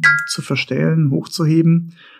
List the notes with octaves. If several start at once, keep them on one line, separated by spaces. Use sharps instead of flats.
F6 G#6 B6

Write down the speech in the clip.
zu verstellen, hochzuheben.